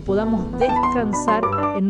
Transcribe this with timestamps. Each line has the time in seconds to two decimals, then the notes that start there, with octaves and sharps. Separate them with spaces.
0.08 B2
0.23 A3
0.39 E2
0.53 B3
0.61 G5
0.68 E2 A5
0.76 B5
0.83 B3 C6
0.98 B2
1.13 D4 B5
1.28 F#3 C6
1.43 G2 D6
1.52 E6
1.58 D4
1.63 D6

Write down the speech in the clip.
podamos descansar en